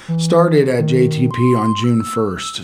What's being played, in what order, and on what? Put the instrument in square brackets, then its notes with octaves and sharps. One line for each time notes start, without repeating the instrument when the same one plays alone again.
[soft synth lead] E3
D#3
C6
E6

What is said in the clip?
started at JTP on June 1st.